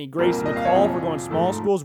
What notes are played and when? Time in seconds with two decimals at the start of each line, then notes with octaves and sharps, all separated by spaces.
0.18 C2 A#2 G3 A#3
0.46 D#5
0.56 F5
0.65 C#5
0.74 F2 C3 F3 G#4
1.30 G#2 F3 A3 A4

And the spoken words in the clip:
mean, Grayson McCall for going small schools,